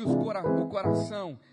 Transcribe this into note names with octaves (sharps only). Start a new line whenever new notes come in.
C3 E3 G#3 D4 F4
E3 G#3 C4 G#4 B4
A2 E3 G#3 B3 E4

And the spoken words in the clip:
o coração